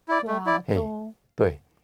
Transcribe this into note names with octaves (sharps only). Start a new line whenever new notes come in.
E4 D5
A3
E4 D5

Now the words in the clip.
对啊，都对，